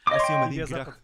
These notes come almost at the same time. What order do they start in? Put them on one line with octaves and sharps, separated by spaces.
D6 D#5 C#5 C6 G5